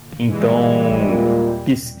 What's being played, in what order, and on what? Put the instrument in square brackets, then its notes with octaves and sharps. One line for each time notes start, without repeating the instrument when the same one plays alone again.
[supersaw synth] E3 G#3 [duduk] G3
[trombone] A#2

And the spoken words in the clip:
Então, que,